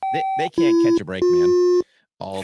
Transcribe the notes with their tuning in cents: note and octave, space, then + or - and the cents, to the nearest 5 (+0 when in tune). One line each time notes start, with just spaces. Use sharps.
G5 -30
E4 +35
F4 +40